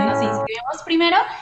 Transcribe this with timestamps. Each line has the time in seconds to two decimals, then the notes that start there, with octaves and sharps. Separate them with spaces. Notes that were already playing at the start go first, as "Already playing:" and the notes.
Already playing: C#4
0.09 A2
0.24 A3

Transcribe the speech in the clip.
nos inscribimos primero.